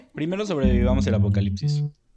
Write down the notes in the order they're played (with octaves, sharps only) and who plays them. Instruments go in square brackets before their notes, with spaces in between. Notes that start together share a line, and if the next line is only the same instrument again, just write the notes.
[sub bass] A#1 [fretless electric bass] F#2 G3 G#3
[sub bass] G#2
D3